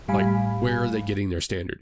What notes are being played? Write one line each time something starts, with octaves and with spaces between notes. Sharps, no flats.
A2 G3 F5 G#5 B5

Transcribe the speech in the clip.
Like where are they getting their standard?